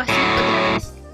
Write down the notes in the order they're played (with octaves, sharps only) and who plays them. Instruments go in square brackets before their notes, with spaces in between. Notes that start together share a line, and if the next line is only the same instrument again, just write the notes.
[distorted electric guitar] A2 F#3